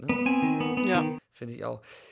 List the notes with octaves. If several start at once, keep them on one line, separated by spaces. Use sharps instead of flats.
B3
C4 G#5
D#3
B3
B3
D#3